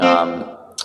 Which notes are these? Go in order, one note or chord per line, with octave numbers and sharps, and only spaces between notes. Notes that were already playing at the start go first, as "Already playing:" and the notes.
C4